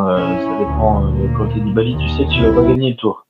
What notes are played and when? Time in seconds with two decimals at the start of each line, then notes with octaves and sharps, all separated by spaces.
0.16 C#4 E4
0.63 D2 A#2
1.11 A#2 A#3
1.91 D#2 D#3
2.33 C2 E4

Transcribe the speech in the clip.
Hein. Ça dépend. Euh, quand tu es Bali, tu sais que tu vas pas gagner le Tour.